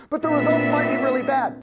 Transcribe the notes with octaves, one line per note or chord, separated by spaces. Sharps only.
A#2 B3 C4 D4 E5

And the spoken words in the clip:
But the results might be really bad.